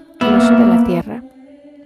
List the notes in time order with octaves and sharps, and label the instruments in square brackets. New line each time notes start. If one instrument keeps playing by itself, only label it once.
[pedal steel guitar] A#3 E5 [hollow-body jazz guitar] B3